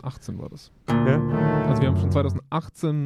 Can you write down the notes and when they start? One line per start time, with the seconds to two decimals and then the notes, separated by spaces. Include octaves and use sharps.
0.88 D2 A#2
1.31 D#3 F#3 A3
1.78 F#2